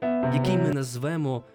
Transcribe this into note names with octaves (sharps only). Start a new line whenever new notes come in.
B3 E5
C3
F#3